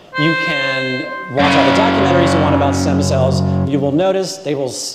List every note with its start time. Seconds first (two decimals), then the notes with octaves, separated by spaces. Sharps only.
0.15 C5
1.39 F#2 C#3